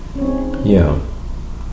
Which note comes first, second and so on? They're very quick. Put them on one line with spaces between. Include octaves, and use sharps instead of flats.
C#4 C#5 C4 D#4 G#4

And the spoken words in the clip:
Yeah.